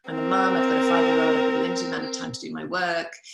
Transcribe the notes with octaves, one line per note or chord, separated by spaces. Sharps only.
C4 A#4